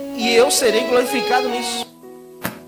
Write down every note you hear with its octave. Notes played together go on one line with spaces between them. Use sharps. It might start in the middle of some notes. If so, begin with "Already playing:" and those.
Already playing: C#4
F#4 F#5
E4 E5
G#4 G#5
A#3 F#4 F#5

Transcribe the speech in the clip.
E eu serei glorificado nisso.